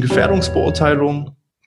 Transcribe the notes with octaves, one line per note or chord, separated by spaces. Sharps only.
G#1 E2 B2 G3 C#5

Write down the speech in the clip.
Gefährdungsbeurteilungen